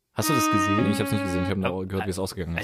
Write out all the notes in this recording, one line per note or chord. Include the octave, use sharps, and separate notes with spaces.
D#4
C#4